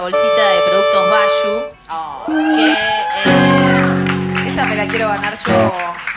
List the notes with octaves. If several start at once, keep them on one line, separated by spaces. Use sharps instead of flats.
A4 D5
D#4
F#2 C#3 F#3 B3 C4
F#2 A2 F#3